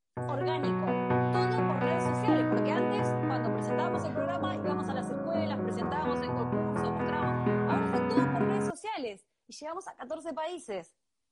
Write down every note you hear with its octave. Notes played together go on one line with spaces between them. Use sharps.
B2
F#4
F#3
B3
B2
F#4
F#3
B3
B2
D#4
G#3
B3
B2
D#4
G#3
B3
G#1
C#4
G#2
F#3
G#1
C#4
G#2
F#3
E2
B3
B2
G#3
E2
B3
B2
G#3
F#2
B3
C#3
G#3